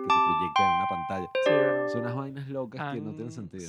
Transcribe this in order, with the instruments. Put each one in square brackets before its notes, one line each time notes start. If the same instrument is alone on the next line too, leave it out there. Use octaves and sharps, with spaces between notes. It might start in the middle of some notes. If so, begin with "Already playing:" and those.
Already playing: [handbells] C4 G4
A5 D6
G5 C6
C5
D4 G4 D5